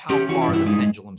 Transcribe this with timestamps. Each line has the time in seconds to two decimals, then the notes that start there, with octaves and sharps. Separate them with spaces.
0.10 C#4 G4
0.29 E3 F#4
0.41 E4
0.48 G2
0.54 E4
0.66 G#3 D#4